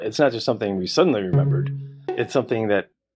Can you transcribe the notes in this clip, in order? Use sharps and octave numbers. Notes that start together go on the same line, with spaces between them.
C#3
F#4